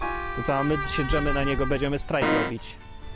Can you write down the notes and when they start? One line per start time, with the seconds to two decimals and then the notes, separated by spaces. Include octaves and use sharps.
0.01 F4 G4 G#5 C#6
2.22 D#3 F#3 C4 D#4 F4 B5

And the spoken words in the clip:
To co, my siedzimy na niego, będziemy strajk robić